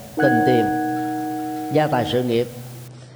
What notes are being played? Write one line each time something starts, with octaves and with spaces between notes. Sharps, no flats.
D#4 A#4 F#5 F#6 G#6